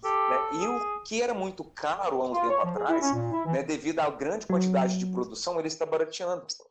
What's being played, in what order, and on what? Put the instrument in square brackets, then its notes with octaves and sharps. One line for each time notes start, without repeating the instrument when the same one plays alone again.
[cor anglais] G4 [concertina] A4
[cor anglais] G#4
[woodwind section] F4
C#5
F3
G#4
E4
C#4
A#2
E4
E3
[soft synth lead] F#3